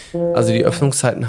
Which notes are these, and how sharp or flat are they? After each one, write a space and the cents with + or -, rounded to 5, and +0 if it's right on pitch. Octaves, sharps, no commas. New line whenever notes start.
F3 -35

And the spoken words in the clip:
Also die Öffnungszeiten